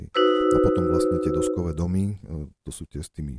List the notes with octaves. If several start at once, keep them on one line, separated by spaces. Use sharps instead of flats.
D#4 F#4 B4 C5 E6